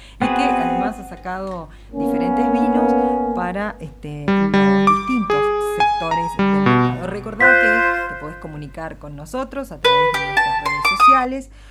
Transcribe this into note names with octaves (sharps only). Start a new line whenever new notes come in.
B3 C4 F#4 G#4 B4
A#3 B3 C#4
G3
G3
D6
G#4
G#5
A#5
G3
B2
F4 C5 F#6 G6 B6
B4
G4
A5
C6
D6
D#6